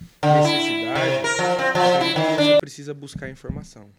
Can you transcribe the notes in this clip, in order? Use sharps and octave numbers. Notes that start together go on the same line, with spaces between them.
D3
E4
C3
A#4
F3
C4
F3
E4
D#3
D4